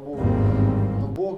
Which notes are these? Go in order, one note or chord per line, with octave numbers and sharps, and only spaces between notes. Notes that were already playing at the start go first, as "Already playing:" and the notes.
G#1 E2 G2 G3 A#3 C4